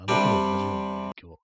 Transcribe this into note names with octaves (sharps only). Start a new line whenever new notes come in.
C3 G3 D4 G4